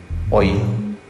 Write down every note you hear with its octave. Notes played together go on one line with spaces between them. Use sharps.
E1
F#1 G#2
D2 F#3
A#2 G3
G#3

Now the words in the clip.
oído.